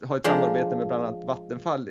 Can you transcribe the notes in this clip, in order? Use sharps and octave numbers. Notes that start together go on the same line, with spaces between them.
F3 G#3 D4 A#5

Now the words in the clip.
har ett samarbete med bland annat Vattenfall.